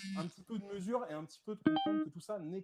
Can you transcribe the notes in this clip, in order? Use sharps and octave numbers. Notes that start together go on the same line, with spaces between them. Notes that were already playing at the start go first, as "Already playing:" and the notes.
D#4
G5
D#4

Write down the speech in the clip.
un petit peu de mesure et un petit peu de comprendre que tout ça n'est